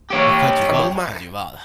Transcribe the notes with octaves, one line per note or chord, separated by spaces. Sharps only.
G4 C#5